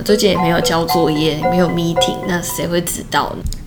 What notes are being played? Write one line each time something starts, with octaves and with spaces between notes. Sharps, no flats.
B4
F#5 A5 C6
B4
F#5 A5 C6
F#4
C5 F#5 B5
F#4
C5 F#5 B5
F#4
B5